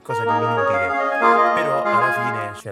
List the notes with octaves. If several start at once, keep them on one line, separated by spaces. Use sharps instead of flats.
A#4
A#3 D#4 G#4
A#4
C#4 G#4 C#5
F5
C#4 G#4 F5
D#5
G#5
A#3 F4 G#4 F5
D#5
A#3 F4 G#4
G#3 F4 G#4 F5
G#5
G#3 F4 G#4 F5